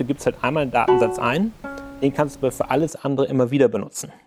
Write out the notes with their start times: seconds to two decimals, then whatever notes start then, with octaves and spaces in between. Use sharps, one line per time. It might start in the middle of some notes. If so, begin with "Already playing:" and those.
0.88 F#4 A5 B5
1.64 C#4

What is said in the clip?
Du gibst halt einmal einen Datensatz ein, den kannst du aber für alles andere immer wieder benutzen.